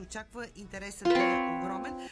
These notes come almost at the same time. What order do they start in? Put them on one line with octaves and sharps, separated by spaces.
F4 B4 C4 C#5